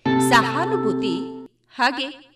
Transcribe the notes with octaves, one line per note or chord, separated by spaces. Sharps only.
C3 A4